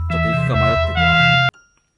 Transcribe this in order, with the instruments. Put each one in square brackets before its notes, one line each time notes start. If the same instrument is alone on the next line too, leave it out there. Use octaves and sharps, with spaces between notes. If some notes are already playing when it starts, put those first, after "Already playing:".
Already playing: [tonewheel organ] E2
[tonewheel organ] E3 [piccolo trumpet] E5
[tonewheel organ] C3
[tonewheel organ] E2 [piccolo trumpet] E5
[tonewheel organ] E2
[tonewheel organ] E3 [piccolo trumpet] F5
[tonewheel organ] C3